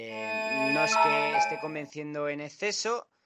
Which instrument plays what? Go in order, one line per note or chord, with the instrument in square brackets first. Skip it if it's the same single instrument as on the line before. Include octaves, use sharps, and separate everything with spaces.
[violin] A3 D#7
[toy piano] A#5 E6
C#5 G#5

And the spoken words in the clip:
no es que esté convenciendo en exceso,